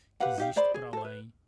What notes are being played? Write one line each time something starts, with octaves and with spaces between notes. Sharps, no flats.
G4 B4 F5 F#5
D#4 G4 F5
G#4 C5 D5 B5
G#4
A4 C5
B4